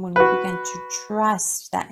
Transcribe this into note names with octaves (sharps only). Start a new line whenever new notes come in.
F#4 B4